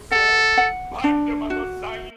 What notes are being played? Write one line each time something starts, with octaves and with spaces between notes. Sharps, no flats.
A4 F#5
F#5
D4
F#4